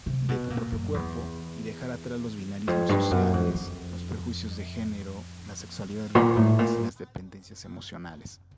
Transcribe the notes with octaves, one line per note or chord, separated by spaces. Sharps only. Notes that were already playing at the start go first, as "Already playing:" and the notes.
C3
B2
A#2
F#2
E2
F2
G2
F#2
F2
F2
A#2
A2
A#2